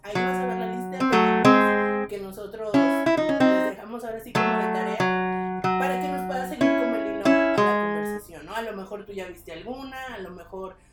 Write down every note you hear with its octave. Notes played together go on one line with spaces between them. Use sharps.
F#3
C4
F#3 A3
G#3 C4
C#4 E4
E4
D#4
C#4
C4 D#4
F#3 A3
F#3
F#3
C#4 E4
C#4 E4
G#3